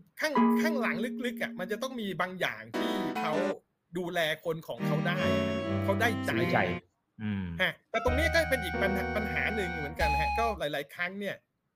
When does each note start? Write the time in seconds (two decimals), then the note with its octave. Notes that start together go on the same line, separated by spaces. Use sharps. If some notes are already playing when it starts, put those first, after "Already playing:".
0.35 A#3 G#4 B5
2.74 G3 B3 D#4 E4 F#4
3.15 A3 F#5 B5 D#7
3.33 G3 G#3 D4
4.78 D#3 G3 A#3
5.16 F#2 A3 C#5
5.62 G2 E4
5.99 C4
6.39 B2 F3
7.94 F5 E6
8.07 D#2 E3 D#5 F#5 G5
8.74 A#3 B3 F#4
10.00 C#2 G#5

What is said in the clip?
ข้างข้างหลังลึกๆอะมันจะต้องมีบางอย่างที่เขาดูแลคนของเขาได้อะฮะเขาได้ใจซื้อใจอะฮะอืมฮะแต่ตรงนี้ก็เป็นอีกปัญหาปัญหาหนึ่งเหมือนกันฮะ ก็หลาย ๆ ครั้งเนี่ย